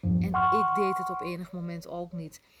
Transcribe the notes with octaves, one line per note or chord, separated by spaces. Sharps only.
A1 E2 G2 F3
F#5 C6 C#6 F6